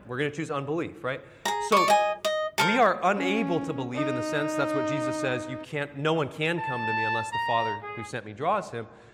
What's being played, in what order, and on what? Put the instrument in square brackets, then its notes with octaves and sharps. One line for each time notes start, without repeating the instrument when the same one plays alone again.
[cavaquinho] G#4 A#5
C#5 D5
D#5 G#5
D#5
A4 A#4 C5
[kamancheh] C#4
D#4
[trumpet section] A5
A#5
G#4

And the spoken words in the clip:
We're going to choose unbelief, right? So we are unable to believe in the sense that's what Jesus says, you can't no one can come to me unless the Father who sent me draws him.